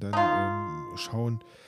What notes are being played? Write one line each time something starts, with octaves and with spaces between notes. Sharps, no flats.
D#4 F4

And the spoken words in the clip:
dann ähm, schauen,